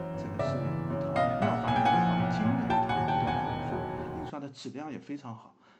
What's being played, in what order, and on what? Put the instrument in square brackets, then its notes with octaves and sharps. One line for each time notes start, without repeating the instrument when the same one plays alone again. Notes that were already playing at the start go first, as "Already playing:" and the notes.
Already playing: [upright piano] F#2 E3 C5
G1
C#3 D5 E5
E3
F#2
B1 D#5 F5
A#2 E5 F#5
B1 G#5
G5
F#5 G#5
F3
B1
A#2
F#3 G5 A5
F#5 G#5
D#2
G5 A5
E1
F#5 G#5
D#3
F#3
D#2